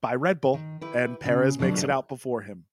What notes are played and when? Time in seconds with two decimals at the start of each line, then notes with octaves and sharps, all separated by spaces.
0.54 D#3
0.81 E4 G4 B4
1.25 C#3
1.59 B2 D3 F#3 D4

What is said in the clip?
by red bull and Perez makes it out before him.